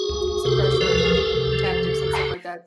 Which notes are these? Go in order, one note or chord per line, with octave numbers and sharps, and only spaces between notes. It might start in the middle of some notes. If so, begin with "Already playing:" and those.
Already playing: F#4 G#4
C#2
C#2
C3 G4 A4
C#2 G4 A4
F3 A4 B4
C#2 G#4 A#4
C#2 G4 A4
C3
F3
C#2
C#3
F#2